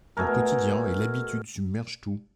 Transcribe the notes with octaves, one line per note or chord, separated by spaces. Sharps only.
B2 A3 G#4 A#4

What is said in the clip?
quand le quotidien et l'habitude submergent tout.